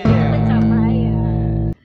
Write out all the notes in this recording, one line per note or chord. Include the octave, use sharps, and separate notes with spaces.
A1 A2 D#3 A3